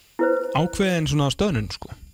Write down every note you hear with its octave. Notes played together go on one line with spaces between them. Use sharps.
E4 B4 C5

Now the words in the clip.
ákveðin svona stöðnun sko,